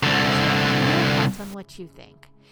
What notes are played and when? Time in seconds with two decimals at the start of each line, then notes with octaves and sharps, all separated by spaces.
0.03 C2 D3